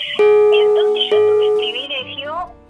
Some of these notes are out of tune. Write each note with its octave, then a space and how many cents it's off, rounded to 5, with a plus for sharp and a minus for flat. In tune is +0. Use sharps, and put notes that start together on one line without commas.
G#4 +20
G#4 +30